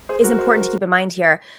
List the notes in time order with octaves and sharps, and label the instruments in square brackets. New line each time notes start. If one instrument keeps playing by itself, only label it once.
[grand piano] G#4 C5
F#4 A#4
C5
A#4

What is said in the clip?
is important to keep in mind here.